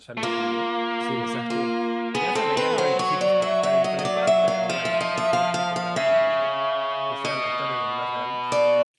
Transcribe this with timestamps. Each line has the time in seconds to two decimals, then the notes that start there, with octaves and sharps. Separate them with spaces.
0.17 A3
0.23 A#3 F4
1.50 F4
2.14 B3 G#4
2.35 C4 A4
2.56 C4 B4
2.78 F#3 C5
2.99 C#5
3.21 D5
3.42 E5
3.63 E5
3.84 D#5
3.99 D#5
4.05 D5
4.27 E5
4.48 F5
4.69 F3 F5
4.85 E5
5.01 D#5
5.18 E5
5.33 F5
5.54 F5
5.76 F5
5.96 C#3 E5
7.24 B2 D#5
8.52 D5